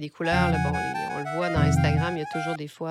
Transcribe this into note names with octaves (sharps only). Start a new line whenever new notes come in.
G#5
E2 C#3 F3 F5 G5
F#5 G#5
F#5 G#5
G5 A5
F#5 G#5
E5 F#5
D#5 F5
F2 C3 D#3 E5 F#5
F5 G5
F#5 G#5
G5
G#5
F5 G5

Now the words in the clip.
des couleurs. Là, bon, les, on le voit dans Instagram, il y a toujours des fois.